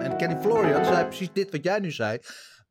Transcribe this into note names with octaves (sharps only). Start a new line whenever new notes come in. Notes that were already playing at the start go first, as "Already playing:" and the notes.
Already playing: F#3 E4
D#3 F#4
C4
E3
A4
C4 E4 G#4
F#4 A4
G#3
G#4 C5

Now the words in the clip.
En Kenny Florian zei precies dit wat jij nu zei.